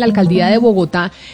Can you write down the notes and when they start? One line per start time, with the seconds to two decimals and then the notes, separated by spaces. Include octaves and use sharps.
0.07 G#3
0.16 G3
0.26 E3
0.35 A3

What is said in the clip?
la alcaldía de Bogotá